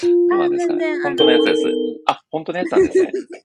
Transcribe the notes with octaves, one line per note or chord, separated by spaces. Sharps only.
F4
D#4 A4 A#4 G7